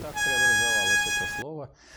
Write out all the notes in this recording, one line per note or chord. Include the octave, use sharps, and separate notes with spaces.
G#5